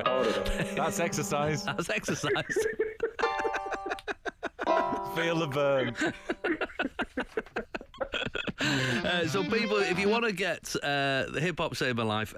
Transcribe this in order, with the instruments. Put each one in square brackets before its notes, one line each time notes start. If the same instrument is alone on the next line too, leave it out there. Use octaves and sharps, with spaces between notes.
[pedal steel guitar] G3 G#3 B4 C#5 D#6
[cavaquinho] G4 D5 A5 C6
[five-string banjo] G3 F4 E5
[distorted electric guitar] C#2
C5
F3
F#3
C3
D4
G#3
C5
F#4
E2
G#3